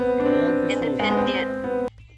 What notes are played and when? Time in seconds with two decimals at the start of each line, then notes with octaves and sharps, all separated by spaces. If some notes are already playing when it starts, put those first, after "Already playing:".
Already playing: B3 C4
0.20 D4
0.25 C4
1.00 G#3
1.09 B3
1.17 C4
1.64 B3